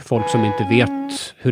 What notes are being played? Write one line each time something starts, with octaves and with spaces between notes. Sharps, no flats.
B4 G#5
C#4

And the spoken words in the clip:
folk som inte vet hur